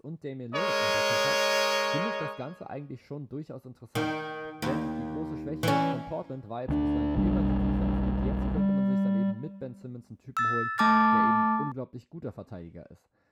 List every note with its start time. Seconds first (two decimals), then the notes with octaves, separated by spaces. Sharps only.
0.55 G#3 A#4 C#5 D#5
3.95 D#3
4.62 D#2
5.63 E3 C#4
6.69 D2 G#3 D4
7.15 F#1 B1 G3 D4
8.57 G3
10.37 E6 A6
10.78 A3 A5 D6 F6 A6